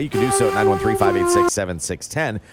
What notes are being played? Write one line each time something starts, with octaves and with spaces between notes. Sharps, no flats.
G4
G4
F4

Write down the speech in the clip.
You can do so at 913 586 7610.